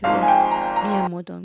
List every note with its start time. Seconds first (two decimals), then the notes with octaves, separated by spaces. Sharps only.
0.04 G#1 G#2 F3 F5
0.23 G#5
0.28 G5
0.51 A#5
0.76 A#5